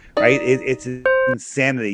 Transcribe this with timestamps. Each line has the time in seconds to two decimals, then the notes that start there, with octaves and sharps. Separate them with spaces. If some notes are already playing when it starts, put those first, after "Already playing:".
0.17 D#4 D5
1.06 C5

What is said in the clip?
right? It, it's insanity.